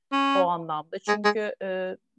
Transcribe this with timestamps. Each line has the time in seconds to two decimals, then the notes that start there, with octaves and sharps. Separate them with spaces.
0.12 C#4
1.08 G#3
1.24 G#3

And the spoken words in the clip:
o anlamda. Çünkü e,